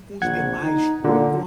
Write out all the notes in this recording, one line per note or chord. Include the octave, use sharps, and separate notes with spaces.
A#1 F#5 G#6
D#4
A#2 D3